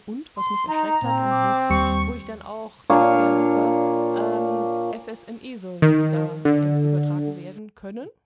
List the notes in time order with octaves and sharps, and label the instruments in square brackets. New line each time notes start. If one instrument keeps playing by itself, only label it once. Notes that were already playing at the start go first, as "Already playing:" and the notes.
[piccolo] C6
[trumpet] D#4 [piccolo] A#5
[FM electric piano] A#2 [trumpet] C4
[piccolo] D6
[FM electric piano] D#2 G3 C#7 [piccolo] C#6
[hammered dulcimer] A#2 D4 C#5 F5
[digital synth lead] D#3
D3